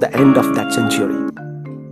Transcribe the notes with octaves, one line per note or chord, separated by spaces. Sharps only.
G#3 C#4 E4 D5
F5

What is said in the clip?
the end of that century.